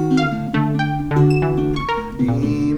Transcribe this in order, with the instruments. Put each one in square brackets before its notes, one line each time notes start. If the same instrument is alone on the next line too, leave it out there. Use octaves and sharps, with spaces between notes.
[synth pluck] F5
A3
G5
D3
E7
E3
C#6
A#4
A#2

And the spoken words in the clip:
Y